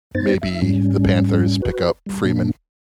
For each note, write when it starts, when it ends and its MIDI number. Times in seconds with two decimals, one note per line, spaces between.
0.15 0.34 43
0.15 0.34 59
0.15 0.34 63
0.15 0.34 72
0.15 0.34 93
0.42 0.60 76
0.62 1.61 44
0.62 1.61 55
0.62 1.61 61
1.62 1.92 66
1.62 1.92 71
2.06 2.21 55
2.24 2.51 46
2.24 2.51 58
2.24 2.51 62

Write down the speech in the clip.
maybe the Panthers pick up Freeman